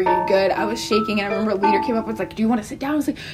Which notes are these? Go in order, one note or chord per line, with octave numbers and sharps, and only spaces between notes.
D#4 F4 G#4 C#5 D#5 A#5
E4
E6
A4 A#4 E5
C#4 E4 A5 D6